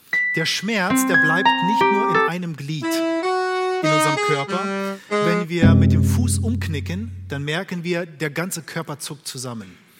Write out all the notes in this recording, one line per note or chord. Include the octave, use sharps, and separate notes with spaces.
B6
C4
G#6
A#5
G4
A4
E4
F#4
D#4
G#4
G3
G#3
F#2 C3 G#3 C4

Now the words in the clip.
Der Schmerz, der bleibt nicht nur in einem Glied in unserem Körper. Wenn wir mit dem Fuß umknicken, dann merken wir, der ganze Körper zuckt zusammen.